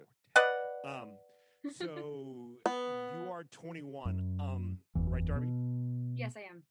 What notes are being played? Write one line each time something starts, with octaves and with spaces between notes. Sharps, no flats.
B4 D5 D#5 F#5
B3
F#2
F#1 E2 E3
B2